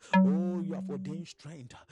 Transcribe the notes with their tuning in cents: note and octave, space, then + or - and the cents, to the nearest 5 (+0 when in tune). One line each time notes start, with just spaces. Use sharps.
F#3 +35